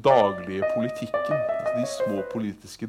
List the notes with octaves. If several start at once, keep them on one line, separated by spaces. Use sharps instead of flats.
D5
D#5
D5
D#5
E5
D#5
C#5
C5
B4